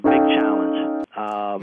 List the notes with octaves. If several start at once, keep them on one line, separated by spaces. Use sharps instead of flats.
C#4 D#4 A4 F5 G5